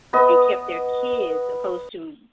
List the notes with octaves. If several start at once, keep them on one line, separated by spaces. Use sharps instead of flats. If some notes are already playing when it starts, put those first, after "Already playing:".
B3 D#5